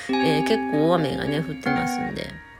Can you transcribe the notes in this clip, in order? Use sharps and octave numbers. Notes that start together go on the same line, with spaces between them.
C4 G4 G#5
B3 F#5 G5